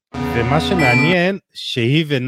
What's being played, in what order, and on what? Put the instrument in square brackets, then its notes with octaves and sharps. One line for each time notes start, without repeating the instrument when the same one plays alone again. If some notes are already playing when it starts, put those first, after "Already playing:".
[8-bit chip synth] E2 C#3 [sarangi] B3
[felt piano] B2 D3 [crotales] B6 D7